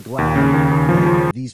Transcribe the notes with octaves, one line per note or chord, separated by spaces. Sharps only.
D#2
C#3
D#2
D#2
F3
F3